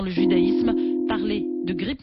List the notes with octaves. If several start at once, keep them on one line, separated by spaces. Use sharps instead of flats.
C4 D#4 F4